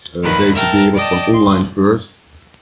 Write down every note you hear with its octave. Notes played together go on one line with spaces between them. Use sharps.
D#2 A#2 D#3 B4 B5 A#6
A#4 E5 G5 A5
D5 D#5 G5 A5
C6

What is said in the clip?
deze wereld van online first,